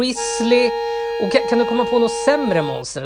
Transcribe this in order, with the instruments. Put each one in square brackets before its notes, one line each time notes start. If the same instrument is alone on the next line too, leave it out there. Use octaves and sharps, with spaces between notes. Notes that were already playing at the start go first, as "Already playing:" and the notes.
[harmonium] A#4 G#5 A#5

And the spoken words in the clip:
Grizzly, och kan, kan du komma på något sämre monster